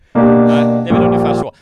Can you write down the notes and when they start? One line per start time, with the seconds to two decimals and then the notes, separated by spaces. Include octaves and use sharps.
0.15 B2 A#3 D4 G4
0.90 A#1 A#2 G3